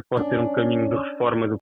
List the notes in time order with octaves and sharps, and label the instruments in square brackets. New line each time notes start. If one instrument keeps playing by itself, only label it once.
[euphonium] C#4 [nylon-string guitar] D4